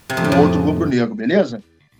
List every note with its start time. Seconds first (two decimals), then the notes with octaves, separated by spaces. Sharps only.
0.10 C3
0.17 F2
0.24 A2
0.32 F2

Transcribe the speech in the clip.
um outro rubro-negro, beleza?